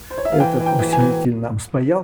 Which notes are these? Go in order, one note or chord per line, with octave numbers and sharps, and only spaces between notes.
C5
C#5
E5
F5
E3 G5
E3
G5
E3
G#5
E3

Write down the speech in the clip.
этот усилитель нам спаял.